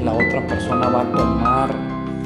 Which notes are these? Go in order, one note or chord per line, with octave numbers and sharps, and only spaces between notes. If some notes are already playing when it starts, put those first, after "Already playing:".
Already playing: D#3
F#3 B6
G#2 G#6
D#6
G#2 E6
E3 D#6
D#6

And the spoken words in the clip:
la otra persona va a tomar